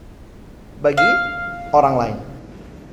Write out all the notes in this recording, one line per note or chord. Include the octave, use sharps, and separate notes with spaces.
F5